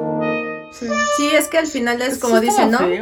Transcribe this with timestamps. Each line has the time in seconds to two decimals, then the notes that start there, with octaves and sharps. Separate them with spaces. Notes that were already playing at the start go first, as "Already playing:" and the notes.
Already playing: F2 D#3 A#3 D4
0.19 D#5
0.90 D5